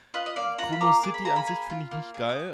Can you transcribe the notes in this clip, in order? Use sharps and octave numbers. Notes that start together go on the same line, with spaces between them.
F4 B4 D#5
D#5
A#3 D5 F5
F4 F#5 A#5
B5
A#3 A#5 D6
G#4 D6
B5
A#3 A#5
G#5 B5
G#4
F4
A#3
G#4
D#6